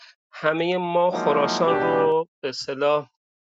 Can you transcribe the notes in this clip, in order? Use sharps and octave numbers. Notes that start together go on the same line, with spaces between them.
F3 F#3 G#3 A#3 D#4 E4
C#2 B2 D4 G4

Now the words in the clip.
همه ما خراسان رو به اصطلاح